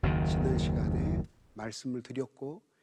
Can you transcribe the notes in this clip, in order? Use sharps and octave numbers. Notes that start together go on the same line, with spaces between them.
F#1 D#2 D#3